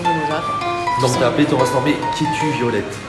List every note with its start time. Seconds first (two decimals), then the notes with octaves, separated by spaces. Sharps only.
0.05 A5
0.31 D6
0.61 F4
0.87 B5
1.14 E4
1.59 B4
2.02 A#5
2.25 A5
2.40 A#4